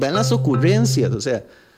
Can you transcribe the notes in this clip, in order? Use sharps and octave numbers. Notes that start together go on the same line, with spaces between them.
C3
C3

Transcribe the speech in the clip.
Vean las ocurrencias, o sea,